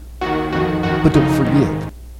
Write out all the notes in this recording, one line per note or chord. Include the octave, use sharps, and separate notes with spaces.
D#2 D#3 F#4
F2 D#3 F#4
F#2 D#3 F#4
F2 C#3 D#4
G#2 D#3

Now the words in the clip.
But don't forget,